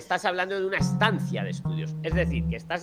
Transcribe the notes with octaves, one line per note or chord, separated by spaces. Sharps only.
C#3 F3 F#3
D#3
D2 E3 F3